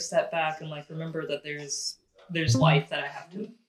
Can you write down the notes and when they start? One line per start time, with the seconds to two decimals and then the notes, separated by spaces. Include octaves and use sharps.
2.48 A#2
2.54 C4
2.61 D#3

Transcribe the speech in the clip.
step back and like remember that there's there's life that I have to.